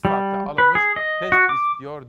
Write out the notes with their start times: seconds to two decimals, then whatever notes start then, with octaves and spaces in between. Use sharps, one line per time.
0.05 G3
0.58 B4
0.75 G#4
0.96 D#5
1.32 F#4
1.49 D6